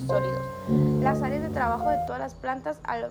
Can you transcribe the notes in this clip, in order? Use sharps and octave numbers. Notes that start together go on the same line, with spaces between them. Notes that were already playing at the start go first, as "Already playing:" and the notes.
Already playing: C2 C3
C5
D2 D3
D#5
F5